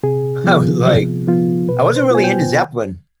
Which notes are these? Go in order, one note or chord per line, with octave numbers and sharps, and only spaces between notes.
C3 G#4
F3 B3 F4
C3
F3 B3 F4
B2 B4
C5
B3 F4 G#5
G5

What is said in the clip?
I was like, I wasn't really into Zeppelin.